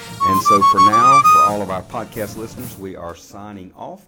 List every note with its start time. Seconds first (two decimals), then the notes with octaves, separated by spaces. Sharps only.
0.21 C#6
0.29 C6
0.45 D6
0.61 C#6
0.77 C#6
0.92 D6
1.02 D#6
1.12 D6
1.24 D#6